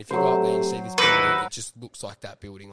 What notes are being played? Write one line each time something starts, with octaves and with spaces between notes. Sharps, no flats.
F#3 A3 C4 G4 C5
D#2 E3 D#4 E4 B4